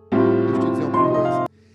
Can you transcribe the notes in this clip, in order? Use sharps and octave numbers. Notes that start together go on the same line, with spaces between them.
A2 G3 C4 F4
A2 G3 C4 F4
C3 F3 C4 D#4 C6
D#5
D#5
F5